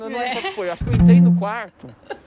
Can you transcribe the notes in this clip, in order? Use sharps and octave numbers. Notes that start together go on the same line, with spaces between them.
C#3
B2
F#3
F3